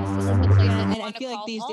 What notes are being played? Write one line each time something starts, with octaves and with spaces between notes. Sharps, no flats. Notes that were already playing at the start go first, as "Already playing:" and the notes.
Already playing: G2
F2
G2